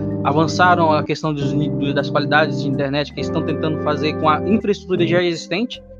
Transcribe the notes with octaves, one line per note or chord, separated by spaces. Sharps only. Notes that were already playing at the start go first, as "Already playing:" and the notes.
Already playing: G#2 D#3 G3 D4
C3 D#3 G3 D4
G2 F3 C4 G4 D5
C3 D#3 G#3